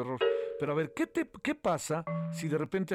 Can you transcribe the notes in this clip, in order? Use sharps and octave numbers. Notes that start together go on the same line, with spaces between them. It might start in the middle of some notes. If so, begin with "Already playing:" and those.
G4 A4 A#4 C#5
E3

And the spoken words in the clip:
horror. Pero a ver, ¿qué, te, ¿qué pasa si de repente